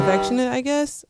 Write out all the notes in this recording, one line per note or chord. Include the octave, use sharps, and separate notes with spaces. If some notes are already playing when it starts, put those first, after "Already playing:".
Already playing: G2 D#3 G3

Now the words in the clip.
affectionate, I guess.